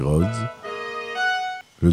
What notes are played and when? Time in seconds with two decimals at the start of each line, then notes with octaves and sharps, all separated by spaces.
0.19 B2 A3 B4 E5
0.63 G#3 A#3 D#5
1.16 F#5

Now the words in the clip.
Rhodes, le